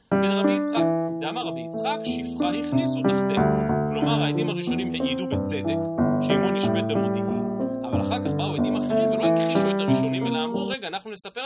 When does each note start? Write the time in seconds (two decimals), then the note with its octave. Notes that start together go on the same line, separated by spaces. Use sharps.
0.11 G3
0.44 D4
0.76 E3
1.09 E3
1.42 E3
1.73 A3
2.06 E2
2.40 D4
2.72 C3
3.04 G3
3.37 D2
3.69 D2
4.02 D3
4.35 F3
4.67 E2
5.00 C4
5.32 G2
5.64 E3
5.98 G1
6.30 G3
6.63 A2
6.95 G3
7.28 A#1
7.60 C4
7.93 G2
8.25 D3
8.58 G1
8.90 A3
9.23 E3
9.55 G3
9.88 C3
10.21 A#3
10.54 G3